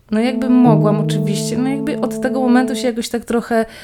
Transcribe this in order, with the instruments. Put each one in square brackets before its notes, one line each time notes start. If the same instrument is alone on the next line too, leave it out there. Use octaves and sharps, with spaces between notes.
[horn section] A3
[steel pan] D#3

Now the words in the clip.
No jakby mogłam oczywiście, no jakby od tego momentu się jakoś tak trochę